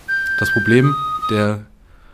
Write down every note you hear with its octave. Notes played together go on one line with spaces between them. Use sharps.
G6
D#6
D#6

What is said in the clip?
das Problem, der,